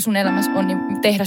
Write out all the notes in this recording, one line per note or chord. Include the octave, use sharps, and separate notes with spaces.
B3 C#4 E4 A5 A6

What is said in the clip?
sun elämässä on, niin tehdä